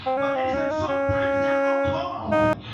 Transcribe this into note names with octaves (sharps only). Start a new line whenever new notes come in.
C4
C#4
C4
C#4
D#4
C#4
D#4